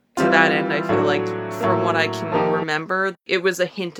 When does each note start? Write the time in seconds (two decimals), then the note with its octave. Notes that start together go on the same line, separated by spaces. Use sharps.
0.17 E3 G3 C4 F4
0.89 A2 F#3 A3 D4 F#4
1.60 A2 F#3 A#3
2.32 F3 A#3 D#4 G4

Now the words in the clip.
to that end, I feel like from what I can remember, it was a hint